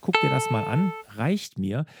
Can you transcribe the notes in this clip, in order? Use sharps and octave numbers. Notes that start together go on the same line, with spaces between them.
A4